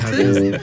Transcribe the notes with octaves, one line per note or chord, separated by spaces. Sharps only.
G2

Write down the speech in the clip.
Herkes